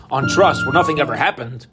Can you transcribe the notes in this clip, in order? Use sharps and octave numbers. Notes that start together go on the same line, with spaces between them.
F2 A2 D4 F6
C#6
D#3 E5